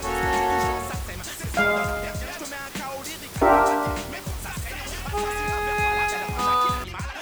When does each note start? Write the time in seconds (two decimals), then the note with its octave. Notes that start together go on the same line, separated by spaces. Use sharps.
0.03 A#3 C#4 F#4 A4 C#5
1.57 G#3 F5
3.41 D4 F4 G4 A#4 E5
5.14 G#4
6.38 B3